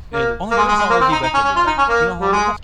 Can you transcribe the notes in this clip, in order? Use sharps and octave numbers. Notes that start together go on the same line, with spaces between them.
A#3
A#3
G#3
G#3
G#3
A#3
C4
D#4
D#4
C#4
C#4
F4
D#4
C#4
A#3
G3
G#3